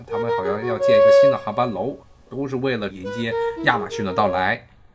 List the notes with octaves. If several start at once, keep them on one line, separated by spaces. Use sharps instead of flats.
A#4
A#4
G#4
F#4
C#5
B4
A#4
E4
G#4
A#4
A#4
C#5